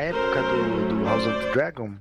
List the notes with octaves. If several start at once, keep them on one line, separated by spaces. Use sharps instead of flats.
F#3 A3 C#4 A#4 C5
C5 D5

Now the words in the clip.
época do, do House of the Dragon,